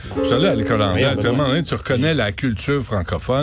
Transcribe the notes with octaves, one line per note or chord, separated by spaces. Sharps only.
C#4 G#4 A4 C5